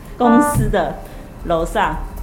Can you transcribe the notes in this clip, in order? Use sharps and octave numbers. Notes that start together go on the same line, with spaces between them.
D4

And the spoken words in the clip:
公司的楼上，